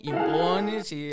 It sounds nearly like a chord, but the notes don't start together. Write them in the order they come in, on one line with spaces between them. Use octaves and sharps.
A4 F#4 E4 F5 G#4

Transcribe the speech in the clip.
impone, si